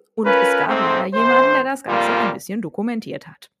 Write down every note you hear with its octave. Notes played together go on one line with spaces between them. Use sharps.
C#4 F4 A#4 B4
G#2 A3 C4
A1 E3 C5
F2 A#2 G3 A#3 F4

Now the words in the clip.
und es gab leider jemanden, der das Ganze ein bisschen dokumentiert hat.